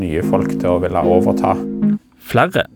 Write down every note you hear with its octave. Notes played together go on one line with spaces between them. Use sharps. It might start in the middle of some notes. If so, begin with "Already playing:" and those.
D#3 G#3 C4 F4 A#4
D#3 G#3 C4 F4 A#4
D#3 G#3